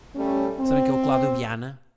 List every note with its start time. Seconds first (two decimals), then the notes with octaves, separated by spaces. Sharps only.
0.15 G3 A3 C#4
0.60 C4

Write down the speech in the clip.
sabem que é o Cláudio Viana?